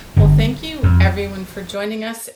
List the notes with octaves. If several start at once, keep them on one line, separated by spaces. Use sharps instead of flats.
G1 G2
F2